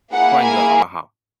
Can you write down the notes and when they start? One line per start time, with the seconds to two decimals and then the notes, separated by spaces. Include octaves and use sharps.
0.13 A#3 E4 G#4 F#5
0.42 G#5